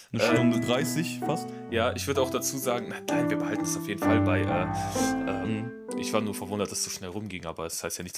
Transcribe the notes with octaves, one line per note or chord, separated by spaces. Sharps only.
D5
B2 E4 E5
B2
A3 F#4 F#5
F#2
C3 E4 E5
G3
E3 D4 D5
E3
G2 D4 D5
A1
A3 C4 C5
A3
G3 B3 B4
G3